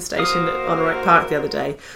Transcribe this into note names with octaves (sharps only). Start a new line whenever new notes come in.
A#3 F#4 A#4 C5 F5 D#6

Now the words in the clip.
station at Honour Park the other day,